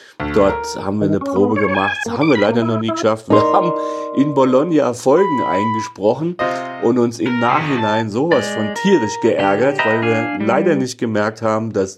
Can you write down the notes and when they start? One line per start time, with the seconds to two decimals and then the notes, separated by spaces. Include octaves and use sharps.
0.20 D2
0.49 A#4
1.02 D#3
1.21 C#4
1.36 B3
1.56 C#5
1.75 G#5
2.06 A#3
2.21 D6
2.35 B5
2.49 A#3
2.62 E4
2.89 E4
3.30 D#4 A#4 D5 C6
5.17 B5
6.39 C3 F4 C5 D#5
7.27 A#4
7.49 C3
7.60 F2 D#3
7.78 A5
8.32 G#3 D5
8.76 A#4
9.39 D3 G4
9.79 B4 D#5 E5 G5 A#5
10.02 D4 F5 G#5
10.40 G3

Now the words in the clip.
Dort haben wir eine Probe gemacht, haben wir leider noch nie geschafft. Wir haben in Bologna Folgen eingesprochen und uns im Nachhinein sowas von tierisch geärgert, weil wir leider nicht gemerkt haben, dass